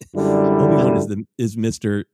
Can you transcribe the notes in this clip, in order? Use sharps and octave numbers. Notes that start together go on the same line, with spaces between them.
F#2 D3 G3 E4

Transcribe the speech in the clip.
Obi Wan is the is Mister.